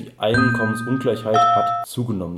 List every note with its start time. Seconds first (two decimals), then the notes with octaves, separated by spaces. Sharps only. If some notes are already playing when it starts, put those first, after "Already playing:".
0.34 A#2 D#6 G6
1.34 F5 E6